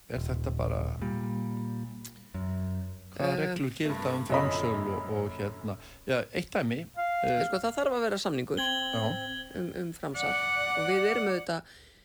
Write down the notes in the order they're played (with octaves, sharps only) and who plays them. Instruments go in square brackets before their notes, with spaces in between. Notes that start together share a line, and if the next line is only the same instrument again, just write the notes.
[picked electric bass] D#1
A#2 G3
F#2
[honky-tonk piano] G2 A3
[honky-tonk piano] F#2 A#2 D3 [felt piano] C#5 D#5 B5
[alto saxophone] F5
[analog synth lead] C4 [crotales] G#6 F#7 G7
[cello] D5 F#5